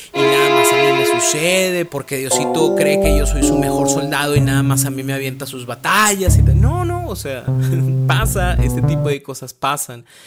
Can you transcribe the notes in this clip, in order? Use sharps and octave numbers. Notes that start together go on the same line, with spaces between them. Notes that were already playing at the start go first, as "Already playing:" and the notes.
E4 F4 G#4
B2 C5 F5 A5
G3 F4
G1 E5
C#3 D4 F#4
C3 C4 C#4
C#2 G#2
C3
A#1
B2
D3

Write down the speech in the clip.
Y nada más a mí me sucede porque Diosito cree que yo soy su mejor soldado y nada más a mí me avienta sus batallas y. No, no, o sea, pasa, este tipo de cosas pasan.